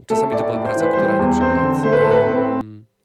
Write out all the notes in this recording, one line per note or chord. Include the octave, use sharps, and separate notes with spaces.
A3 A4
A2 D5
A2 D5
C5
E3 B4
G3 C5
E2
C4 C5
D3
A3 C5
B4
A2 A4
B4
C4